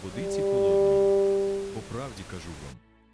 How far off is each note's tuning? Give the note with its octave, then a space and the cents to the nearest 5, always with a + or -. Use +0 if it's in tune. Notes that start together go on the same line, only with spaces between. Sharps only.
G3 +10